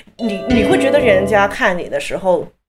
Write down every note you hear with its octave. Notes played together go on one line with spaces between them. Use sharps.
G4 C#5 E5
A2 G#3 C#4 D#4 G#4 A4 B4
F1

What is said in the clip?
你你会觉得人家看你的时候，